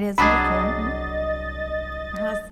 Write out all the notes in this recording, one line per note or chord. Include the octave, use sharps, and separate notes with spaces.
C2 F#3 D4 G#4 D#5 B5 A6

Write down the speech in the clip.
der Suche. Was